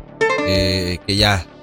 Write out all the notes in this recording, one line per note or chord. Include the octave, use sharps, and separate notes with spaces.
A4
C5
D4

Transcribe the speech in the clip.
Eh, que ya,